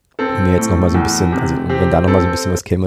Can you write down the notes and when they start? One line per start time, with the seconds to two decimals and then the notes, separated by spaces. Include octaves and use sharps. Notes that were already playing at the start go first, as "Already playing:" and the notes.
0.19 C4 A4
0.58 A2
0.95 E2
1.32 C3
1.69 C4 G4
2.08 C4 A4